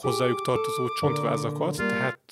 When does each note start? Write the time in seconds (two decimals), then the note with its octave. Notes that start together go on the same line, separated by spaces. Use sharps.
0.04 G4 G#4 D6
0.55 A4
1.02 A#2 D3 A#4
1.79 G3 A#3 F4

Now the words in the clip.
hozzájuk tartozó csontvázakat, tehát